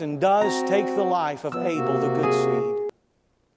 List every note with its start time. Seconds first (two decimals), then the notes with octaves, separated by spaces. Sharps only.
0.41 C4 F#4 A#5
1.52 F3 B3 E6
1.75 C3 A#3 F#4
2.23 G#4